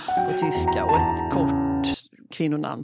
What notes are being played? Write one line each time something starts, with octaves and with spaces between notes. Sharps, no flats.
F#5
F#3 G5
A#5
E2
A#5
A5
E2 A#5
C#3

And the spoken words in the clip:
på tyska och ett kort kvinnonamn